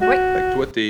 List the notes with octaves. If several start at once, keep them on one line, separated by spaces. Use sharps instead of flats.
F#4